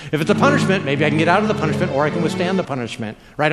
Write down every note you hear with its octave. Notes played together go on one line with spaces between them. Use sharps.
G#2 D#3 A3 F#4
A2 G#3
A4
F#2 C#3 G#3
C5
A2 F#3 A3 A4